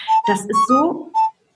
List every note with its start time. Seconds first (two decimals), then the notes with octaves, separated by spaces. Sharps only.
0.08 A5
0.24 A#5
0.54 C#6
0.69 D#6
1.14 A5